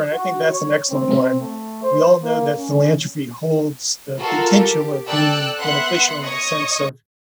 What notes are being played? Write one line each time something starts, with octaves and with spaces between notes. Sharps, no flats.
F#4
C#5
C4
A3
C5
A#3
C#4
F4 F#4 A4 A#4
G4
A4 D5 G5 E6 F#6
B3 E5 F#5 C6 F#6
C#5 D#5 C#6 D#6